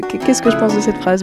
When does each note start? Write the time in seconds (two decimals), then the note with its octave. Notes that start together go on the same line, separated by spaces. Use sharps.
0.03 D4 F#4
0.20 E3 C4
0.45 C#3 F3 A3 E4 D#6 E6 F#6
0.69 B3 D4 D#4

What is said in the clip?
Qu'est-ce que je pense de cette phrase?